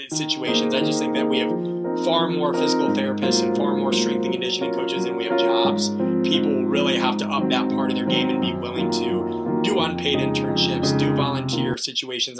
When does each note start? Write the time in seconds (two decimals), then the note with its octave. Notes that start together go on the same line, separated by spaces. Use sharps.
0.11 D#3
0.46 A#3 D#4 G#4 C5
0.81 D#3
1.15 A#3 D#4 G#4 C5
1.50 F3
1.84 C4 D#4 A#4
2.19 F3
2.54 C4 D#4 A#4
2.88 G#2
3.22 F#3 A#3 F4 C5
3.57 G#2
3.91 F#3 A#3 F4 C5
4.26 F#3
4.61 C#4 F4 A#4 C#5
4.96 F#3
5.29 C#4 F4 A#4 C#5
5.65 G#2
5.99 F3 C4
6.34 G#2
6.68 F3 C4
7.03 G#2
7.38 D#3 F#3 C4
7.71 G#2
8.06 D#3 F#3 C4
8.41 F#2
8.76 D#3 F#3 A#3 F4
9.10 F#2
9.45 D#3 F#3 A#3 F4
9.79 F2
10.14 C#3 G#3 D#4
10.49 F2
10.83 C#3 G#3 D#4
11.18 C3
11.52 D#3 A#3 F4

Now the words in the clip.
Situations. I just think that we have far more physical therapists and far more strength and conditioning coaches than we have jobs. People really have to up that part of their game and be willing to do unpaid internships, do volunteer situations.